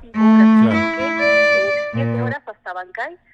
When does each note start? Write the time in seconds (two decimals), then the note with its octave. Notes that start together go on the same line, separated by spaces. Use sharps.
0.16 A3
0.74 E4
1.19 D5
1.94 A#2